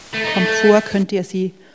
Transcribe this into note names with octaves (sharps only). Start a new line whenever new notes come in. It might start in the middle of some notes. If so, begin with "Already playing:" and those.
A3
D#4
A3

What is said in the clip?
kommt vor, könnt ihr sie